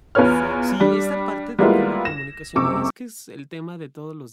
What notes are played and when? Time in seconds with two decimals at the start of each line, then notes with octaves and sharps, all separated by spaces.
0.15 E2 F4 B4 C#5 F6
0.80 G3 D4
1.59 G3 G#3 A#3 B3 E4 F4
2.05 A#6 E7
2.55 F#1 C3 C#6 D6 E6